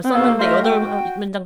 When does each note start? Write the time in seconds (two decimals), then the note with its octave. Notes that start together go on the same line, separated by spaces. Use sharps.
0.12 D2 G#2 B2 A3 A4 F5
0.39 D#4 F4 F#4 A#4 C5 E5
0.63 F#4 G5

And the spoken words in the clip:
썼는데 음, 여덟 음, 음. 문장